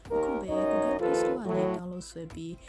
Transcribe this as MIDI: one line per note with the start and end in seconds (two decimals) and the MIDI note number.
0.11 0.39 39
0.11 0.39 51
0.11 0.39 70
0.48 0.95 42
0.48 0.95 63
0.48 0.95 73
0.48 0.95 75
1.00 1.35 39
1.00 1.35 53
1.00 1.35 65
1.00 1.35 69
1.00 1.35 71
1.45 1.74 45
1.45 1.74 54